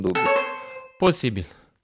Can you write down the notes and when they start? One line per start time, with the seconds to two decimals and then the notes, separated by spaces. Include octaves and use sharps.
0.15 A4
0.25 C#5
0.36 C5